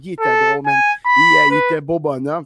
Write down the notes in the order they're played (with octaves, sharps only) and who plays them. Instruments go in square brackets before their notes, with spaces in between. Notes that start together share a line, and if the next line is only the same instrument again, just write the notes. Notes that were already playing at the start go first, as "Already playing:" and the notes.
[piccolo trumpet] A4
G#5
B5
B4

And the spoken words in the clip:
Il était drôle, man. Il, euh, était beau bonhomme.